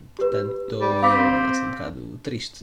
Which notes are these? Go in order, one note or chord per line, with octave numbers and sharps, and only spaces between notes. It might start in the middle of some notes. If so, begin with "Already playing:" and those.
G4 B4
G3
C4 F5 D6 B6